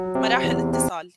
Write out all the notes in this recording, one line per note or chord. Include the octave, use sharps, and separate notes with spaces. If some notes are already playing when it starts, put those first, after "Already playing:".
Already playing: F#3
C3
E2
C3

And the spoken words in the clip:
مراحل اتصال.